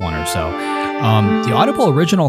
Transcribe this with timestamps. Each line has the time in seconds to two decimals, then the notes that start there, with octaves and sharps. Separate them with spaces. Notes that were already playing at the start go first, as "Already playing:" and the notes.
Already playing: A4
0.12 F4
0.49 D4 G4
1.24 A3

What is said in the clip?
one or so. Um, the Audible original